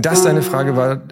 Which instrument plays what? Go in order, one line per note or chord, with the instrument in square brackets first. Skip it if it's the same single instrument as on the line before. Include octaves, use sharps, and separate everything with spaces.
[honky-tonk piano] F#3 F4 F#4